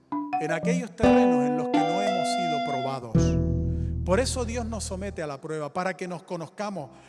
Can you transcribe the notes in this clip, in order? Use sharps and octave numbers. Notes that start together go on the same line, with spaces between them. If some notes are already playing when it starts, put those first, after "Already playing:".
D4
F#5
D#5
F3
B3 D5 G5
D4 F5 G5
E5
D#1 B1 B2 E3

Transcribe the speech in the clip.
en aquellos terrenos en los que no hemos sido probados. Por eso Dios nos somete a la prueba, para que nos conozcamos